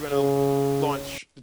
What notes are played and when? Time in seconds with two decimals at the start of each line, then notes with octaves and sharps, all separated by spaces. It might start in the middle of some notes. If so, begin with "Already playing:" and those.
0.11 C#3